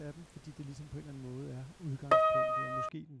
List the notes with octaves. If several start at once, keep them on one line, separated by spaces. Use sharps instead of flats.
D#5